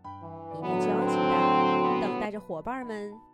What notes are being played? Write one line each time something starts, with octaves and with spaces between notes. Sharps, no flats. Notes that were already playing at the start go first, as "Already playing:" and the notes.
E3
A2 D3 F#3 B3
C4
B3